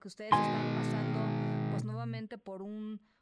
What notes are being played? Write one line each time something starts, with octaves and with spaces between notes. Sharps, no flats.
B2 D#3 G#3 G#5 C6